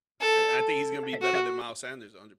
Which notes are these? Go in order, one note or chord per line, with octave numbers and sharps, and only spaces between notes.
A4
F#4